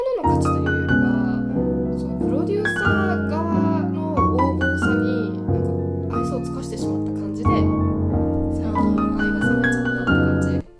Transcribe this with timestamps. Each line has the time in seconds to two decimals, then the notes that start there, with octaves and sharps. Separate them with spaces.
0.23 F2 C#3 F3 A#3 D#4 A#5
0.45 D#6
0.66 F#6
0.88 B1 B2 G#3 C#4 F#6
1.54 C#2 B2 F#3 B3 D#4
2.20 G#2 F3 A#3 D#4
2.65 G#6
2.76 F#6
2.85 F#2 D#3 G#3 D#4 F6
3.51 G#2 F#3 C#4
4.17 F2 D#3 F#3 C#6
4.39 B5
4.61 F#6
4.82 G#2 F#3 A#3 D#4 F6
5.48 F#2 C#3 F3 B3
6.13 D#2 C#3 F3 D#6
6.79 G#2 D#3 G#3
7.45 F#1 F2 D#3 G#3 D#4 C#6
8.10 F2 D#3 A#3 C#4
8.75 D#2 D#3 G#3 C#4 B5
8.98 D#6
9.19 F#6
9.41 B1 B2 A#3 C#4 F#6
9.64 G#6
9.85 F#6
10.07 F2 C#3 F#3 B3 D#4 F6